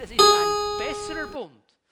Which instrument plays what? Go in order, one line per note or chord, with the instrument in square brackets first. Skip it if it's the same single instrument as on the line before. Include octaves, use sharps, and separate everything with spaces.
[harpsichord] G#4